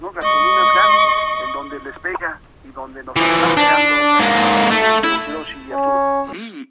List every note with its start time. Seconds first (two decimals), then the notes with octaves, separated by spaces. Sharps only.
0.23 D#5 C#6
3.16 E3 F3
3.57 D4
4.19 G#2 A#3
4.70 A3
5.04 E4
5.74 C#4